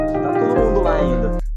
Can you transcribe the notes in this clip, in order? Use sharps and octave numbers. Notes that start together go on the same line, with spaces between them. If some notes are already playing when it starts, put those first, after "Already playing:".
Already playing: A#1 G#2 D#3 G4 D#5 F5
A#1 G4
F4
G4
G#2
C5
D#3
D5
F3 C5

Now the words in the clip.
tá todo mundo lá ainda.